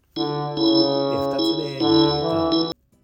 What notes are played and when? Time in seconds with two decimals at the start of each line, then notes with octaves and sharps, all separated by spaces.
0.16 D3 E4
0.57 C#3 E4
1.39 E4
1.80 D3 E4
2.21 E3
2.52 E4